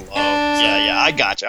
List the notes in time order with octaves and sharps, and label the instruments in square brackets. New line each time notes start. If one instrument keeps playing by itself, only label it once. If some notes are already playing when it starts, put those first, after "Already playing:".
[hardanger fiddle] D4